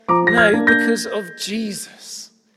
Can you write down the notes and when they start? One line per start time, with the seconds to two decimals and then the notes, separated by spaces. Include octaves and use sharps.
0.09 F3 A#5 D6
0.27 A#6
0.38 F6 G#6
0.53 A#3 D4
0.67 G6 A#6